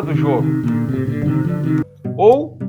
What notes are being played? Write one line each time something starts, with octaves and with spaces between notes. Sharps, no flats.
D3
C3 D#3
C3 D#3
A#2 D3
A2 C3
A#2 D3
C3 D#3
D3 F3
C3 D#3